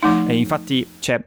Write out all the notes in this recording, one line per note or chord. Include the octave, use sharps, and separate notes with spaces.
F3 A3 D#4